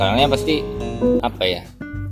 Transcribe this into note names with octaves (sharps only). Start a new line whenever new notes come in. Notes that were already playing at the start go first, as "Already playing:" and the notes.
Already playing: A#2 C#4
G#3
B1
A#2
B3